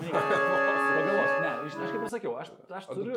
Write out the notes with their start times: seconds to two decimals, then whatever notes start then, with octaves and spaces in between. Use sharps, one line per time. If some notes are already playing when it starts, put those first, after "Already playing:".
0.13 C#4 G#4 C#5 D5 G#5 A5
1.74 C#3 D4 E4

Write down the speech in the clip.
Galvosi. Pagalvos, ne, aš kaip ir sakiau, aš, aš O tu turiu...